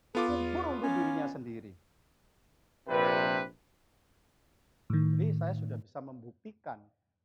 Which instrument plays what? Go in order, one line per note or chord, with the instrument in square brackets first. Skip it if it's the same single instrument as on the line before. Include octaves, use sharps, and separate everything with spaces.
[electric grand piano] B3 F4 D6 [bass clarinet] A4
[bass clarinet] E2
C#4
[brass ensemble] A#1 C3 B4
[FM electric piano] A2 D#3